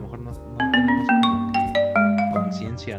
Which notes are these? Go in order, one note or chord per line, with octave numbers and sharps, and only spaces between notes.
C4
B3
C#4
A#3
C#6
G5
D5
G#3
F5
F#3